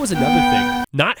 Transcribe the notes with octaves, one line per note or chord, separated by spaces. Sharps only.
B3 G5